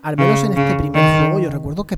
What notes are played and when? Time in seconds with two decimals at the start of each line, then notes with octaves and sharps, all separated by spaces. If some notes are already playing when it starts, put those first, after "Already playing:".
0.18 C#3
0.56 C#3
0.94 D#3